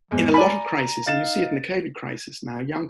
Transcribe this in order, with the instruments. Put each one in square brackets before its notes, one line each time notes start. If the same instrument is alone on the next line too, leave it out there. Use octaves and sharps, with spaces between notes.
[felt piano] E2 G#2 [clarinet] F3
[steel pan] D5 B5 [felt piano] G#5 D#7 [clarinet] A#5
[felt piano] D#4 A6 E7 [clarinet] F5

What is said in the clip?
in a lot of crises, and you see it in the COVID crisis now, young